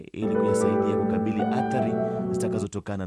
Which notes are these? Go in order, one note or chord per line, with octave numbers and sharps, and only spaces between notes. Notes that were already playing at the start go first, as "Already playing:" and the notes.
A2 G3 A4
B4
A4
A2 G3 G4
A4
A2 G3
A2 G3 F#5
G5
B2 F#3 A3 E5
E5
B2 F#3 A3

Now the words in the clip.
ili kuyasaidia kukabili athari zitakazotokana